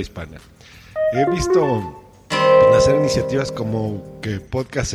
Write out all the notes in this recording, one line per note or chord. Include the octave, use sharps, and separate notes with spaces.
D#5
F5
F4
F#4
A5
D#3 G3 C4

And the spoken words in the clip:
hispana. He visto pues, nacer iniciativas como que Podcast